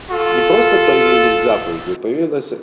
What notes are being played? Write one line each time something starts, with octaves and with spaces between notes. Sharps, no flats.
F4 A4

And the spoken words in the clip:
не просто появились заповеди, появилось